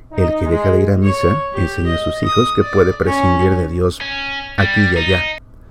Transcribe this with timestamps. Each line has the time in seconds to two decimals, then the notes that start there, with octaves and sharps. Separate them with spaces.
0.12 D#4
0.46 G#3
1.03 C#5
1.54 G4
1.86 D#5
2.25 D#6
2.61 D5
3.05 C#4
4.01 C#4
4.59 G3
4.97 D#4